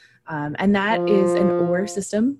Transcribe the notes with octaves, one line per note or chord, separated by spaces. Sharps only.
F3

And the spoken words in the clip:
Um, and that is an OR system.